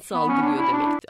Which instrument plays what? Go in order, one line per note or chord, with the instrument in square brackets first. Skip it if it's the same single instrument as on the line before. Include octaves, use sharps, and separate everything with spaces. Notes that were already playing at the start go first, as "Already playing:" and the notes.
[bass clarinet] B3
C#4
D4
E4
D4